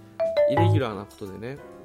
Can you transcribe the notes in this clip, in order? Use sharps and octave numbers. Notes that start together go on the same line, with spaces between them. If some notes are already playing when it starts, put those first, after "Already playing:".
E5
D5
G#2